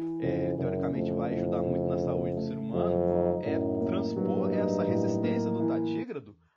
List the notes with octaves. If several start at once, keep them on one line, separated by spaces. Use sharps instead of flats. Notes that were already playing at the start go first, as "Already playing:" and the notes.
Already playing: E3
F2 C#3
F#2 C#3
F2 A3
F2 E3
C#3
C#3
A3
F2 F#3
D#4
F#2 A2
A#3
G2 F#3
D#4
A2
A#3
E3